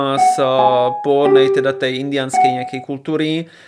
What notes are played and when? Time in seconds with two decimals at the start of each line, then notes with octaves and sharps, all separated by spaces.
0.17 F#5
0.59 G#5
1.25 G4
2.33 F#5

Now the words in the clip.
z pôvodnej, teda tej indianskej nejakej kultúry